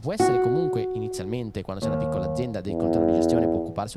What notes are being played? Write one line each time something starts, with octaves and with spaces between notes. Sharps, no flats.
F#4
D#2
E2